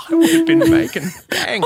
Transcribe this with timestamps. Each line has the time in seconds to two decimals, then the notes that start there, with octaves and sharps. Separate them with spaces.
0.09 E4
0.27 E4
0.44 E4
0.60 E4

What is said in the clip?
I would have been making bank.